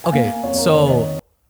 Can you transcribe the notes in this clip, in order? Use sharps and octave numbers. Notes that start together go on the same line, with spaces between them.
G#5
A#3 F5
F2 C#5
A#4
D#3 C#5
D#5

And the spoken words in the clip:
Okay. So